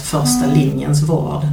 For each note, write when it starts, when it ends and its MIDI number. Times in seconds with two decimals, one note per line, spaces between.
0.23 0.62 59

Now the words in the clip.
första linjens vård.